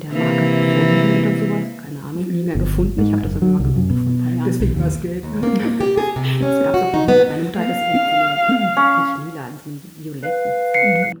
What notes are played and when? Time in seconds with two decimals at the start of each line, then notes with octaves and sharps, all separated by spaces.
0.11 C3 E3 A#3
2.55 G1
2.98 G#2
3.23 F#1
3.42 F#3
3.60 C2
3.76 F#2
3.90 B2
4.60 B1
4.76 D#2
5.23 D#2
5.43 A#3
5.62 A#2
5.81 G4
5.97 G#4
6.16 C3
6.42 C#4
6.74 F#4
6.94 D#4
7.08 B3
7.59 F5
8.77 C#4
10.23 B4 F5
10.74 C7 C#7